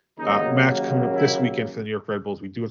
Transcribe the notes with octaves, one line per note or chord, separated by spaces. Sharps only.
D#2 C#3 F#3 A#3 D#4
E4